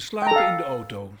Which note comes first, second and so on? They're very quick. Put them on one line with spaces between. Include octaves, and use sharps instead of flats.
G5 A#5 A4 F5